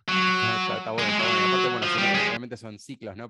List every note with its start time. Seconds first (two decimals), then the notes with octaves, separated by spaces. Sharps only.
0.09 F#3
0.98 G#3
1.09 G#3
1.19 F#3
1.82 F3
1.98 G3
2.14 G#3